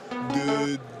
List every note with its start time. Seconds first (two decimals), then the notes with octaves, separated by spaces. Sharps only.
0.11 B3
0.30 C#4
0.48 A3 A4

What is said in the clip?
de,